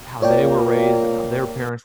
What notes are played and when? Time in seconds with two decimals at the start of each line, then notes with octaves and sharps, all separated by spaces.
0.22 A#3 F4 C#5 D5 G5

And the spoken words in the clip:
how they were raised and how their parents